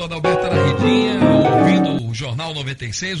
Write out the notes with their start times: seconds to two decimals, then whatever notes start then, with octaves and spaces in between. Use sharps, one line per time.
0.24 F#4 B4 C#5 G5 G#5
0.52 G2 C#3 E4 A#4 C5
0.79 G3 B3 A4
1.20 D2 A2 D#3 C4 D#4 A#5
1.45 G4 A4 B4 F#5
1.58 F#3 C#4 D#4 D5